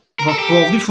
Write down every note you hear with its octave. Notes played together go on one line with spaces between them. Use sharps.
A#4
A4
G4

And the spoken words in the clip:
в Пловдив.